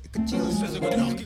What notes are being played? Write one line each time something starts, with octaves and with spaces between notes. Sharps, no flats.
A3 C4
F3 F#3 A3 C#4 F#4 B4
G#3
D#3 F#4
D3 A#4 C5 C#5 F5
C#3 A#3 C4